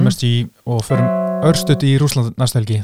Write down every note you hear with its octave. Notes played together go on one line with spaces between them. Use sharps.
F#3 C5 E5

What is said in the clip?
MSG og förum örstutt í Rúsland næstu helgi.